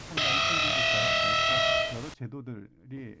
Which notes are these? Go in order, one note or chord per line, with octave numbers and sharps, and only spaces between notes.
D#5 E5